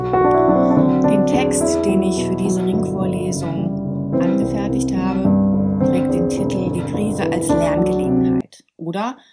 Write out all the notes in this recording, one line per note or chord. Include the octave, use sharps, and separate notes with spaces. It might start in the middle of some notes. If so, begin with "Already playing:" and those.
Already playing: B1 F#4
F#4
B1 D4
E4
F#3 D4
C4
D4
D3 C4
D3 D4
E2 D4
E2 E4
F#3
B2
F#3
G1
G1
F#1
G3
F#1
E3 C4
C2
C2
G3
G2
G1
D3 C4
E2
E1
G1
G1
E3
D2 D4
F#3
C3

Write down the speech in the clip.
Den Text, den ich für diese Ringvorlesung angefertigt habe, trägt den Titel Die Krise als Lerngelegenheit oder